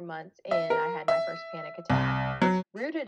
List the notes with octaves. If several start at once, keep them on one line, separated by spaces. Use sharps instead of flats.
E5
A#4
E5
C2
F#3